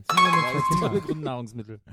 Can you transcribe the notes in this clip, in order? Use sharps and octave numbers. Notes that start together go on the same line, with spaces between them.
E6
C#6
G#5
C6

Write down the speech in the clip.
Es ist wie wenn man zwei Kinder tolle hat.